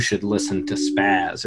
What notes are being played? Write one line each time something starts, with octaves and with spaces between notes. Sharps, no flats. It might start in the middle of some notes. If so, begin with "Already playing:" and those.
D4
D4 F#4